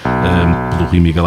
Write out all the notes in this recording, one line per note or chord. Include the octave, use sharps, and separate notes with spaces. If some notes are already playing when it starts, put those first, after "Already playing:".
B1